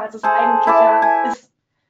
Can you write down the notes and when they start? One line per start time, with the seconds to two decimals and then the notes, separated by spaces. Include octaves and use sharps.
0.23 G#4 A4 C5
0.67 E4 A5 D6
1.02 G#5